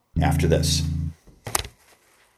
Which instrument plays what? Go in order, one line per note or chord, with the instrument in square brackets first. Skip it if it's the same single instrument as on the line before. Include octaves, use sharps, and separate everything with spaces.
[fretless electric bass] E2 C#3